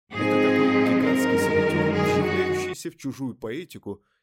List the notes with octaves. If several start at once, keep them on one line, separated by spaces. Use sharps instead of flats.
G#2 F3 C4 D#4 G#4
A#4
F#2 D#3 G#3
G#4
F#4